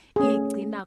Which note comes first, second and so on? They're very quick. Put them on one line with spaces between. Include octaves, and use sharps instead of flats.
G#4 C#4 A3